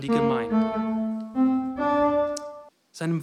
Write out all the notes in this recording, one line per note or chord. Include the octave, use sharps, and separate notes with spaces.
A#3
A3
C4
D4